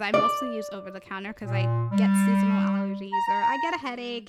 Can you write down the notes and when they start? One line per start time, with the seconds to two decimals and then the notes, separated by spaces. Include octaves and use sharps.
0.14 D5
1.44 A#2
1.92 G3
3.13 A#5